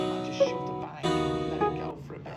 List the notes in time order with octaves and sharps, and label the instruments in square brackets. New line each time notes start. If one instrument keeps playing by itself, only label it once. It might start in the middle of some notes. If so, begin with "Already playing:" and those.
Already playing: [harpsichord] B2 F#3 D#4
[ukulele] C#5
B4
[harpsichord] D#2 D#3 B3 D#4 F#4
[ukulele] G#4